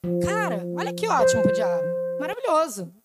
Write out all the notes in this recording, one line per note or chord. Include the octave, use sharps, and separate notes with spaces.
F3
C5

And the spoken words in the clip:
cara, olha que ótimo pro diabo. Maravilhoso.